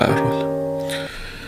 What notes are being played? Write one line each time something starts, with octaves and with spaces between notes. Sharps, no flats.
D#3 C#4 D4 G4 A#4 C#5